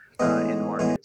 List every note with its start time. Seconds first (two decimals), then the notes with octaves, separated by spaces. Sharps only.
0.19 A2 E3 G#3 B3 D#5
0.79 A2 E3 G#3 B3